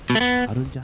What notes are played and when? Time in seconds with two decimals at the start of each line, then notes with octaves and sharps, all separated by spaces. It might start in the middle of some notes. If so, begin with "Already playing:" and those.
0.10 B2
0.15 A3
0.21 B3